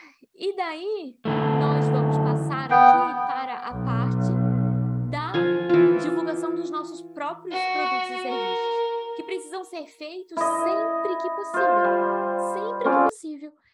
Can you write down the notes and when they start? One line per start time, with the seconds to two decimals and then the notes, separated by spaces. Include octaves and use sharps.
1.25 D3 E3 A3
2.71 B3 G5
3.71 B1
5.34 F3 F4 G#5
5.69 E3 F4
7.52 F#4
8.29 A#4
10.37 E4 D#5
11.54 F4 C5
11.84 G3
12.85 C4 C#4 F4 D5